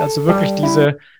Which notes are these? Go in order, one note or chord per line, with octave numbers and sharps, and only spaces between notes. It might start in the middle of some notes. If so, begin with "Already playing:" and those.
Already playing: A4
G3
E4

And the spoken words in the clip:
also wirklich diese